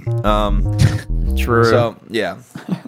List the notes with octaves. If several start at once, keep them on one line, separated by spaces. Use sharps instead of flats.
A#2
D#1
F1
G#2
E1
C2
A2
A2